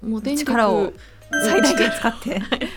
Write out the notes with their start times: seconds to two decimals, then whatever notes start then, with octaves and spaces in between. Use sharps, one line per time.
1.33 D4 E5 G6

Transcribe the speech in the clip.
もう電力を最大限使って。